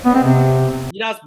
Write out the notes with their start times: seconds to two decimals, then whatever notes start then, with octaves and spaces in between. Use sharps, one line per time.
0.05 B3
0.14 C4
0.24 C3